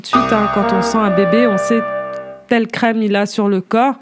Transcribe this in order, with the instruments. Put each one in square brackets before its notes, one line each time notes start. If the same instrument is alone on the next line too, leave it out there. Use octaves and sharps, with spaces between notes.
[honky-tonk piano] C2 D6 D#6
[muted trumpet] A#3
D5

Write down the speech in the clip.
de suite. hein. Quand on sent un bébé, on sait telle crème il a sur le corps.